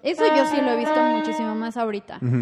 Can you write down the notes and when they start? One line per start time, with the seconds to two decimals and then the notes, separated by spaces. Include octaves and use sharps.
0.19 D#4
0.51 D4
0.83 D#4